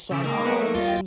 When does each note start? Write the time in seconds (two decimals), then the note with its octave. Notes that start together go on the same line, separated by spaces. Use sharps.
0.11 C#3 A4 E5 G5
0.24 G#3 A#3 D#4
0.46 B3
0.60 A3
0.74 D#2 F4 D#5 A6
0.86 G5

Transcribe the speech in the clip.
song. Oh, man,